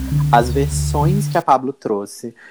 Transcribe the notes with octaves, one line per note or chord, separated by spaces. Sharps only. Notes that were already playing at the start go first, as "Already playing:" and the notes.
Already playing: C2 C4
D3
D2
D2
D3